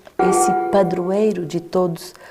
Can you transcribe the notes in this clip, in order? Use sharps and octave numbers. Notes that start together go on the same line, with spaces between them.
F4 G4 G#4 B4 F#5 A5